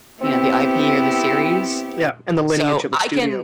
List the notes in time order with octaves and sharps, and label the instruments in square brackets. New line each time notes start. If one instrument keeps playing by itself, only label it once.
[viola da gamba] B3 E4 G4 [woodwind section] C4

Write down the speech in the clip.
you know, the IP or the series. Yeah, and the lineage so of the I studio.